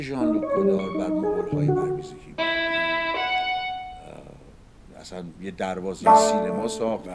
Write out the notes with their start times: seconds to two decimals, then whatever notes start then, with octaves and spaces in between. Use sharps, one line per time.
0.21 D#4
0.43 C#5
0.57 G3
0.79 C#6
0.95 D#4
1.23 G#4
1.52 D3
1.68 F#4
2.38 E4
3.16 F#5
6.06 A3 D4